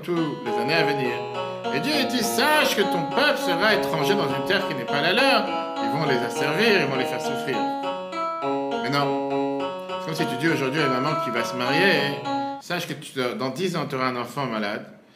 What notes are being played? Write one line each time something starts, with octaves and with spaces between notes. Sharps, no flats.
B3
G#3
G#3
B2
F#3
A#3
A#2
A#2
F#3
C#4
F#3
C#4
C#3
C#3
F#3
F#3
A#3
C#4
E3
C#4
A#3
D#3
A#3
D#3
A#3
C#4
F#3
E4
C#3
A#3
C#3
C#3
F#3
F#3
A#3
D#4
E4
E4
F#3
C#4
B2
C#4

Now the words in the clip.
toutes les années à venir. Et Dieu dit, sache que ton peuple sera étranger dans une terre qui n'est pas la leur. Ils vont les asservir, ils vont les faire souffrir. Mais non. C'est comme si tu dis aujourd'hui à une maman qui va se marier, sache que dans 10 ans, tu auras un enfant malade,